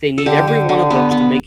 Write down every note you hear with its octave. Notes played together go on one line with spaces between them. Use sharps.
A4
D3 G4
D3
D3
B3
B3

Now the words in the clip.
they need every one of those to make